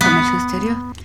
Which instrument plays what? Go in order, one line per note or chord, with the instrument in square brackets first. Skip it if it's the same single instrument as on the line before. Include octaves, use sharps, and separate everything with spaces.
[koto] B3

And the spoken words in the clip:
comercio exterior.